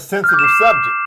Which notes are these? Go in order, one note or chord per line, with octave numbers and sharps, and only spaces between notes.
F6
G6
D6
E7
C7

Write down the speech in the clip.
sensitive subject